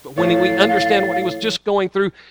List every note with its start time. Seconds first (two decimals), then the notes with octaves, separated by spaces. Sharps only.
0.18 A2 F3 A4 C#5 F5 A6